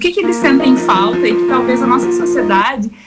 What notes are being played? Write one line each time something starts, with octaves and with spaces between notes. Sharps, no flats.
A#3
F3
D#4
F3
F3
F3
F3
A#3
A#3
F3
F3
F3
D#4